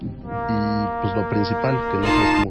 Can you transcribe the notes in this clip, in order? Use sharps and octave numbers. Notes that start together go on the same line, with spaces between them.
A#3
D#4 F4 A5